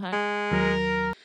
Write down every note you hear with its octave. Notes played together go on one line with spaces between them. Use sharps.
G#3
D#2 F#3 A#4